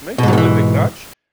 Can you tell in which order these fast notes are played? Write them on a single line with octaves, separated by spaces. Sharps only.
B2 G#2 F#3 D#3 E3